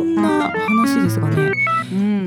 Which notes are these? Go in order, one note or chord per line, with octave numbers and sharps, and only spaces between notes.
G#3
G4
F5
A4
D6
C#4
A2
A2
G4
C#7
E5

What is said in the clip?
そんな話ですがね。うん。